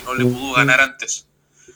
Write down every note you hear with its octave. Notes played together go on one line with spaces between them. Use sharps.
B2
C#3